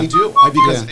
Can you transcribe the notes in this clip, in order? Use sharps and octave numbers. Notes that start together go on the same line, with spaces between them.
D#6
C#6
C6